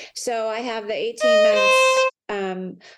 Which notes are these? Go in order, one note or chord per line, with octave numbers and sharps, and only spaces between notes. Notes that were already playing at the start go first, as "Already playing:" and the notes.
D#5
C5